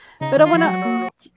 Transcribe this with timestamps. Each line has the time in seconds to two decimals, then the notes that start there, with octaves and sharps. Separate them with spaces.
0.21 C#3 D#4
0.37 D#3
0.45 F4
0.53 F3 F#4
0.64 G#3
0.69 F#3
0.85 A#3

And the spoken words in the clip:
Pero bueno, Ah, no, no, no.